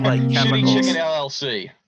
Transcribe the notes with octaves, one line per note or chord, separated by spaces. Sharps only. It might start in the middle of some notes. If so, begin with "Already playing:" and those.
Already playing: C3
A#3
C3
G3 C4